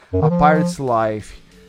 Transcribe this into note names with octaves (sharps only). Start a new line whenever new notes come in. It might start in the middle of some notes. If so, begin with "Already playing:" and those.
F#2
D#3
F3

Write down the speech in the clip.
a Pirates Life,